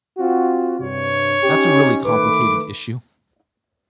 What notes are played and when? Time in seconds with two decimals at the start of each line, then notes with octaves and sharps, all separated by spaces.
0.18 C4 F4 F#4
0.80 G2 C3 C#5
1.44 C#4 D#4 G4
2.05 D#3 A3 B4 D6